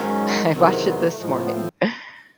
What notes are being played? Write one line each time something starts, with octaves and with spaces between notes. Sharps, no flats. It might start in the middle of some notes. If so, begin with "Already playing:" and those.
Already playing: G#2 D#3 F#3 C#4
E2 C3 D#3 F#3 C4
C4
B3
A#3
A3
A2 F3 G#3
A3
A#3
B3
C4